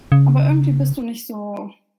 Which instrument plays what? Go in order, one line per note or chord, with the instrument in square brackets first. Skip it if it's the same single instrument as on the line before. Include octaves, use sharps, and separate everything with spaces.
[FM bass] C#3